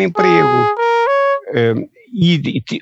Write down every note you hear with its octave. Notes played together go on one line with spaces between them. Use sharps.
G#4
A#4
C#5